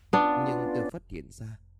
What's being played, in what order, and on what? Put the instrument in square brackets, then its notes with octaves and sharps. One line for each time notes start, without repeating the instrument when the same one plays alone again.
[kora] B3 D4 [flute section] C#4 F4 B4 D5